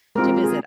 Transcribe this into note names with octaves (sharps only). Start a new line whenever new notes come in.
G#3 C4 F4 A#4
G#4